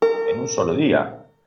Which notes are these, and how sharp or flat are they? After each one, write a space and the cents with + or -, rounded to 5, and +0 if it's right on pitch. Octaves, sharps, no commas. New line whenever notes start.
A#4 -35